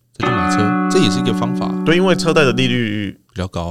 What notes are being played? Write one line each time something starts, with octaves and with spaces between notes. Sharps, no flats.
F#3 D4 F#4 D5 D#6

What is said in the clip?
再去买车，这也是一个方法。对，因为车贷的利率比较高。